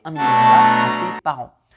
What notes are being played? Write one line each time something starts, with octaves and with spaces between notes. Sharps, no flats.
B2 F#3 A3 D4 F#4 A5
A#5